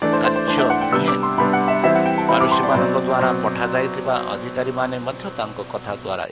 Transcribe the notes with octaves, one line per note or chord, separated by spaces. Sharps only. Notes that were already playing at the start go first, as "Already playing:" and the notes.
E3 A3 D4 D5
C5
C5
C5
E3 A3 D4 C5
E5
F#5
G5
C3 G3 B3 D4 E6
D6
C6
C3 G3 B3 D4 B5
F#5
E5
E3 G3 C4 E4 E5
F#5
G5
A5
E3 G3 C4 E4 B5
D6
C6
D5
B2 F#3 C4 D5
B2 F#3 C4